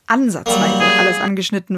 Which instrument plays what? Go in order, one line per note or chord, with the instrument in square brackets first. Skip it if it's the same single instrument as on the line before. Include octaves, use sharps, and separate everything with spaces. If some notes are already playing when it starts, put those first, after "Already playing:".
[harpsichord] F#3 G3 A#3
[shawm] G#4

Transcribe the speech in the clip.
ansatzweise alles angeschnitten,